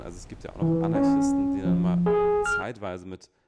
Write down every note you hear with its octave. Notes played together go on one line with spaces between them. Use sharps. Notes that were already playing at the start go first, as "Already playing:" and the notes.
E3
C#4
F3
G#4
F6